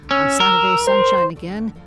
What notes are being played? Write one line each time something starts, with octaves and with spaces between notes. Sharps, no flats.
C#4 E6
A#4
C5